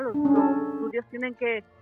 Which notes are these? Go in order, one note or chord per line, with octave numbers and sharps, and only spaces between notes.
D4
C#4
A4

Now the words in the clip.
Los, los estudios tienen que,